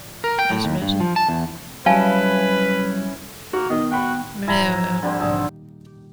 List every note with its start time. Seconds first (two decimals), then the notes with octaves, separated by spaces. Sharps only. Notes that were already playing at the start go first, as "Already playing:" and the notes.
0.24 A#4
0.39 G5
0.51 A2
0.65 D#2
0.82 G2
1.00 F3
1.16 A5
1.29 E2
1.86 F#3 G3 C#4 E4 B4 F5 G#5 A5
3.53 A#3 F#4
3.70 D#3 B3 D#5
3.92 F#4 G5 B5
4.47 G#2 F3 E4 G#5 A#5
5.02 D3 G3 C4
5.20 B1 G#2 D3 G#4 E5 A5